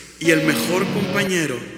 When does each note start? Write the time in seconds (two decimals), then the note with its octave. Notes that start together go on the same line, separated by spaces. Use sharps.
0.25 C#4
0.44 A#3
0.64 F#3
0.82 D3
1.02 C#4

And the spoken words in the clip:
Y el mejor compañero